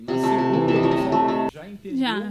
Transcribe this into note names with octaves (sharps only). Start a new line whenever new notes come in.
C3
A3
C3
E3
C3 E5
D#5
A3 C#5
D#5
C3
A3
A3